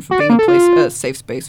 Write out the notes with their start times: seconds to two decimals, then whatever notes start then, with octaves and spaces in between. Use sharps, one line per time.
0.11 F#4
0.20 D5
0.30 A#3
0.39 A4
0.48 F4